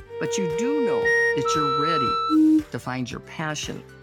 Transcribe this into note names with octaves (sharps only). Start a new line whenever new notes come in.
A#4
A#6
E6
D#4